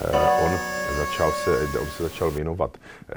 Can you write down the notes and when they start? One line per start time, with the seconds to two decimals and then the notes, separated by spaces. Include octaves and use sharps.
0.13 F#3 B3 C#5 D5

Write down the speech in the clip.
on, začal se, on se začal věnovat